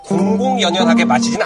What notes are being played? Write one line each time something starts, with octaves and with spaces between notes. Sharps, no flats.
G3
A#3